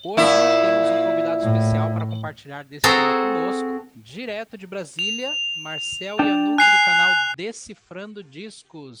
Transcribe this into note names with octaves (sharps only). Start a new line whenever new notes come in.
A#2 E4
A2
C4 F#4 G#4 A4 A#5
F7
D4 G5 A5
G#5 F#6 C7 F7